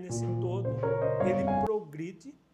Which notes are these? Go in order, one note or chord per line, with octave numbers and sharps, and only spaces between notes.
A#2
F3
A#2
C#3 C5
C#3 A#4 C#5
C#3 C5 D#5
G1 C#5 F5
F2
F5 G#5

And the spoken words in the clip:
nesse todo, ele progride.